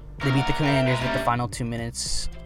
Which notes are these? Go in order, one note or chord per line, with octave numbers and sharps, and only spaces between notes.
C#2 C3 D#3 C#4 A#4
F#4 D5 F#5
C5 D5 E5 G5
G#3 A#4 B4
G3 A#3 C#4 A#4 E5